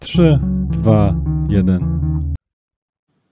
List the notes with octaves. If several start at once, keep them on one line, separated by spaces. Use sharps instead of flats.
C#2 C#3 E3
F#3
E3
D#3
C#2 C#3 E3
D#3
E3
F#3
D#2 C#3 E3
D#3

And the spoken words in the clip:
3, 2, 1.